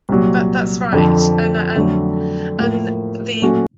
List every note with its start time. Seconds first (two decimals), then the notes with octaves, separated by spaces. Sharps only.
0.09 C2 A#2 F#3
0.92 F2 D3 F3
1.75 F2 D3 F#3 A3 D4
2.59 A2 F3 A#3
3.42 A#2 F#3 A3 C#4 F#4